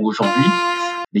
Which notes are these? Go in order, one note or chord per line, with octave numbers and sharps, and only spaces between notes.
F4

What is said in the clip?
ou aujourd'hui, mais